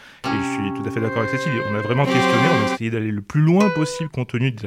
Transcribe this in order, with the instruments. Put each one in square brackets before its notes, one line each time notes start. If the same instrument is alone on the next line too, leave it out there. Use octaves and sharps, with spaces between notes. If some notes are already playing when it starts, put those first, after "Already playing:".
[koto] C3 C#4
[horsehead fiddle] C5
[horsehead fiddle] F#3 C5 [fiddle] C4 G4
[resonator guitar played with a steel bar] B4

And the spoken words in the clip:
Et je suis tout à fait d'accord avec Cécile. On a vraiment questionné, on a essayé d'aller le plus loin possible compte tenu de